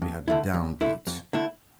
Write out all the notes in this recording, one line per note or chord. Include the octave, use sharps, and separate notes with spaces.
F2
D3 A3 E4
F2
D3 A3 E4
F2
D3 A3 E4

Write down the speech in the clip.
we had the downbeat,